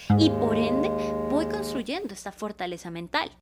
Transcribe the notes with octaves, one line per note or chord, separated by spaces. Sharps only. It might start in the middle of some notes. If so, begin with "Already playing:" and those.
D#2 G#2 G#3